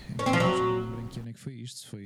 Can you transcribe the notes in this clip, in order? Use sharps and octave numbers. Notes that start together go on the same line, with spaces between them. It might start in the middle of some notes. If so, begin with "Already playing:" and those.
C#4
C4
F3
F#3